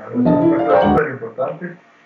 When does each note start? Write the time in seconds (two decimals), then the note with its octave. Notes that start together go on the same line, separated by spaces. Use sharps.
0.13 B3
0.25 A#1 D#5 A5
0.41 E4
0.56 D5 F5
0.70 C5 D5 G5 A#5 C#6
0.82 D2 G#3 B4 F#5 F#7